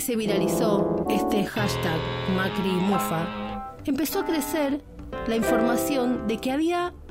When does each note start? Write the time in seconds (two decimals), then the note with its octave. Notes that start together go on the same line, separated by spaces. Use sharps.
0.24 G#1 D2 E3 F3 G3 G#3
1.05 A3 A#3 C#4 D4 E4 F#4
1.57 E1 A4 C5
2.46 G#2
2.91 G5 C6 E6
4.11 G#3 C4 D4
5.13 D3 C4 F4
5.42 C3 E3 C4 G4 C5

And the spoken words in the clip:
se viralizó este hashtag Macri Mufa, empezó a crecer la información de que había